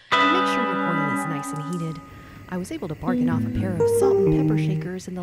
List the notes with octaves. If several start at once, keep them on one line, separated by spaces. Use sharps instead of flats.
G3 C#4 B4 E5 D#6
B3
A2
G#2
A#4
G4
D#3